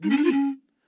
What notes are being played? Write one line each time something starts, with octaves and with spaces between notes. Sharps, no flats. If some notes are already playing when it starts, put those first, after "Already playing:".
D#4
C#4
D4
F4
C#4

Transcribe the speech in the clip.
Nie.